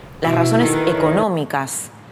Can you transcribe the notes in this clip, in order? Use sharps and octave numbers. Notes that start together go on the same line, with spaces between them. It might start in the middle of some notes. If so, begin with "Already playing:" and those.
B2 E4 E5
D#3 A4
B4
C#5
D#4 D#5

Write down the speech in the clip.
las razones económicas